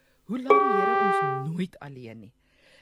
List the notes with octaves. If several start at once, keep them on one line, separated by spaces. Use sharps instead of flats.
G4 G#4